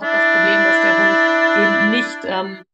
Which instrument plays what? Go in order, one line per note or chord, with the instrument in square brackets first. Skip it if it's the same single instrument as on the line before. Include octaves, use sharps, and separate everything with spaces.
[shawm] D4 [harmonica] E4